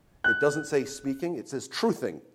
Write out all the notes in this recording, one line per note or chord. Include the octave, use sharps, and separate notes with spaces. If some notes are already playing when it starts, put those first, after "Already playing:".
F#6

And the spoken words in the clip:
It doesn't say speaking, it says truthing.